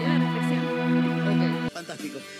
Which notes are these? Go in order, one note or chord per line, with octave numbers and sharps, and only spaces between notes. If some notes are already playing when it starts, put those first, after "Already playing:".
Already playing: E3 B3 B4